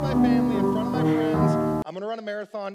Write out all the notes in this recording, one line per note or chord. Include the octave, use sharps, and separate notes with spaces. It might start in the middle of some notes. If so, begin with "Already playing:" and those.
Already playing: D2
B3
G3
D#3
D#2